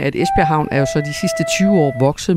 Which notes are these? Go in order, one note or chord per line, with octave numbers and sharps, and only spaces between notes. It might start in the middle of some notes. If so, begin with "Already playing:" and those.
G5
E5